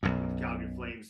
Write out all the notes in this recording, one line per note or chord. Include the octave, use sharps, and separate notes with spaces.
B1 F#2